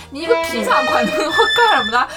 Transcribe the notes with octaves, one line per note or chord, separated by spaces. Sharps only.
E4
D#5
A6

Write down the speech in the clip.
你一个披萨馆能会干什么呢？